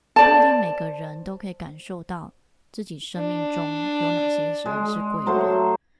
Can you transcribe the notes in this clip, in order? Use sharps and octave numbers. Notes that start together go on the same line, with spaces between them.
C5 D5 A5
D4
G#3
F#3 A3 C5